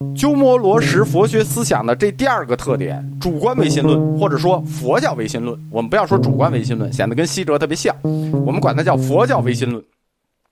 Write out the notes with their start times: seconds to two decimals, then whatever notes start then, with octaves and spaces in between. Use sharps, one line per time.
0.01 C#3
0.74 D#3
0.81 C#3
0.91 C3
2.69 C#3
3.58 D#3
3.70 C#3
3.84 D#3
6.11 A#2
6.18 C3
6.26 C#3
8.05 D#3
8.34 C#3
8.63 C3
8.94 C3
9.38 A#2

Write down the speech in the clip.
鸠摩罗什佛学思想的这第二个特点——主观唯心论，或者说佛教唯心论，我们不要说主观唯心论，显得跟西哲特别像，我们管它叫佛教唯心论。